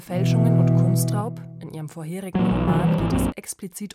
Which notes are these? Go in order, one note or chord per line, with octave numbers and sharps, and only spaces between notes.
B2 E3
A#2 F#3
B1
B2 D#3 F3 F#3
E3 G3
G#1 E3
A#1 F#2 C4